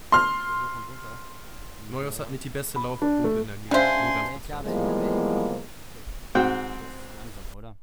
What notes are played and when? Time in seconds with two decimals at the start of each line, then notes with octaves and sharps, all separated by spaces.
0.12 C6 F6
2.76 B5
3.02 D4
3.24 A3
3.71 G3 C#4 D4 C5 E5 F5 G#5 C6
4.64 E3 F3 G3 G#3 A#3 B3
6.35 G#2 C4 F#4 G5